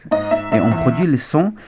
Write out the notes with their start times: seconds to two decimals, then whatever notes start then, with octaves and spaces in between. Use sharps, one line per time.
0.11 G#2 D#5
0.31 G#2 E5
0.52 G#2 E5
0.72 E2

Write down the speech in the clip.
Et on produit le son